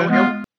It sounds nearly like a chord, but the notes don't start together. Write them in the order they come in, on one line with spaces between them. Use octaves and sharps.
G#3 B3 F4